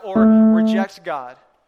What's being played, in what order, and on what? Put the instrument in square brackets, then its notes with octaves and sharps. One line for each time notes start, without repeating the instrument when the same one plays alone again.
[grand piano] A3